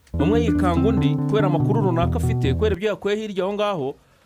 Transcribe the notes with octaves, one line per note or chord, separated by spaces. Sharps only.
E2
D4
E2
D4
E2
D3 C4
D3
D3
D3
B2
B2
E2
B2
E2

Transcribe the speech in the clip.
umwe yikanga undi kubera amakuru runaka afite kubera ibyo yakuye hirya aho ngaho